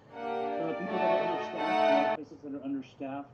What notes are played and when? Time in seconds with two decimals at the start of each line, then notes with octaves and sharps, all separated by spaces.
0.12 A#3 D4 G4 F#5
0.48 D5
0.83 A3 D#4 F#4 A4
1.19 D#5
1.55 A3 D#4 A4 F#5